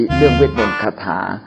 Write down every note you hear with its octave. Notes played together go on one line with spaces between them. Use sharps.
D#2 D3 F3 C4 F4
F3 B3 D4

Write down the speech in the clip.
เรื่องเวทมนต์คาถา